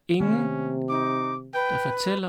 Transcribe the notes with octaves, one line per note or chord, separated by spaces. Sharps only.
C3 D#3 A3 A#3 C#4
D#4 D6
B4 G5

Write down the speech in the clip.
ingen, der fortæller